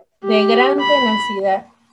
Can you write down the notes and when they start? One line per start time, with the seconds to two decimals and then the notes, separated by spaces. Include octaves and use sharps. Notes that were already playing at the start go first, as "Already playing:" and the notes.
0.24 G4
0.80 B5